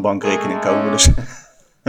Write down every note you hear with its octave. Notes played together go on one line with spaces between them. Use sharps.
G#3 A3 G#4 A#4
C#4 D#5 D6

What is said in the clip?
bankrekening komen. Dus.